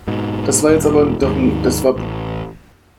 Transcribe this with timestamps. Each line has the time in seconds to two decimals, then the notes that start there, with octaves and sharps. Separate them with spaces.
0.08 G#2 B2
0.69 E1
1.22 D#2 G#2
1.96 A1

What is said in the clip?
Das war jetzt aber doch ein. Das war.